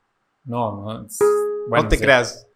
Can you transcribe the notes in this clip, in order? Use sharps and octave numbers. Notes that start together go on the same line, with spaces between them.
G#4